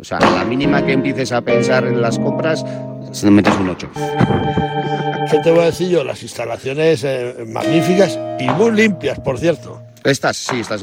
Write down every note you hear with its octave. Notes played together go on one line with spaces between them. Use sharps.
C4 F4 C#5
E3 F3 G#3 D#4
C3 G#3 C4 A#4 D5
A3 C4 D#4
D3 A4 G5
A#2 E4 A#4 D#5 F5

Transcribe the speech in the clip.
O sea, a la mínima que empieces a pensar en las compras, se metes un 8. ¿Qué te voy a decir yo? Las instalaciones eh, magníficas y muy limpias, por cierto. Estas, sí, estas.